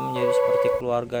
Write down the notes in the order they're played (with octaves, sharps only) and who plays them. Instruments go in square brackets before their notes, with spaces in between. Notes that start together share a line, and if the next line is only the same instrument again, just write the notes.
[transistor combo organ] B4 C#5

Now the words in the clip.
menjadi seperti keluarga